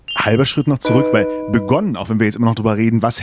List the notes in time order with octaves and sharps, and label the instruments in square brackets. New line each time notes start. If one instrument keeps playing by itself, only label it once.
[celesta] F7 G7
[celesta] D#4 D#5 D7 [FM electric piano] B4